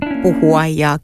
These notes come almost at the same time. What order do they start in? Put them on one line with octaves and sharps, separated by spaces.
D4 E4 C#4 A#3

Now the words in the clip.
puhua ja